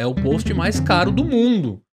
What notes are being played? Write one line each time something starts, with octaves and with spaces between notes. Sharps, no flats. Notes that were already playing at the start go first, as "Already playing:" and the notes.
E2 C3 G3
A3
E2 D3 A3
C4
A#3
F2 D3 C4
D4
C2 A#2 C4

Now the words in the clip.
É o post mais caro do mundo,